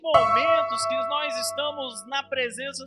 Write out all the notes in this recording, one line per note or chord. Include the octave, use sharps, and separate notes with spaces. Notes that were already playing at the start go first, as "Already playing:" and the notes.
E5 C#6 E6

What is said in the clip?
momentos que nós estamos na presença